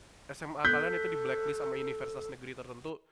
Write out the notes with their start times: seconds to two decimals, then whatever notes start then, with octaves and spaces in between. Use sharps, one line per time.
0.65 A4 F#6 G6 B6